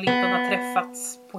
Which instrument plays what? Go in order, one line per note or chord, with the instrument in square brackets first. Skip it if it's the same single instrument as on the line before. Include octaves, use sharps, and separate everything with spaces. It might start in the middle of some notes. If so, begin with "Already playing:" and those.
[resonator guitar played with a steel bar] B3